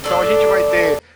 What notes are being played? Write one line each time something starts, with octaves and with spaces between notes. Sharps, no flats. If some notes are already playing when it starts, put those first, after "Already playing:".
A2 D4 A4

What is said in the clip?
Então a gente vai ter